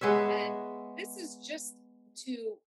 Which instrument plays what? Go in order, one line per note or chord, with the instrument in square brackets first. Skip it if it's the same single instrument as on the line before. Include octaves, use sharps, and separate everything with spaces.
[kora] G#3 B3 C#5 E5